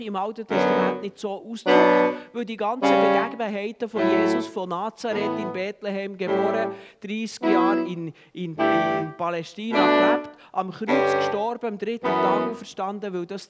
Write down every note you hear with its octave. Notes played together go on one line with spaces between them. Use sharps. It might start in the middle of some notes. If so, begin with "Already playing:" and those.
F#2 D3 F#3 B3
B2 F#3 B3 D4
C#3 G3 C#4
A2 F#3 A3 E4
A2 E3 B3
A2 G3 C#4 G4
F#3 B3 E4
G2 D3 A3 E4 G4
B2 A3 D4
G2 D3 G3 C#4 G4
F#2 E3 B3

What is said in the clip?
im Alten Testament nicht so ausgedrückt, weil die ganzen Begebenheiten von Jesus von Nazareth in Bethlehem geboren, 30 Jahre in, in, in Palästina gelebt, am Kreuz gestorben, am dritten Tag auferstanden, weil das